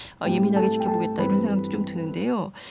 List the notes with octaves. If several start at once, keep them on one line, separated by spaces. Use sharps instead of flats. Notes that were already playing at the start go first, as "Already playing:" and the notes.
A2 G3 C4 G4 G5
A4 A5
G5
A4 A5
G2 E3 G3 C4 B4 B5